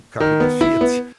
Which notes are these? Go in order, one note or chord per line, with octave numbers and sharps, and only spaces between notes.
D#3
B3
E4
B3